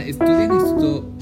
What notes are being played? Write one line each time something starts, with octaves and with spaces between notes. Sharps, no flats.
E4
F#4
E4
D#4